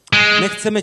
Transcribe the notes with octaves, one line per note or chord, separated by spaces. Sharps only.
G#3